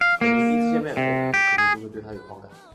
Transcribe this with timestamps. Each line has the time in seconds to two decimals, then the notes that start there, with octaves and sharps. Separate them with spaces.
0.01 F5
0.21 A#3
0.97 C3
1.34 G4
1.58 G#4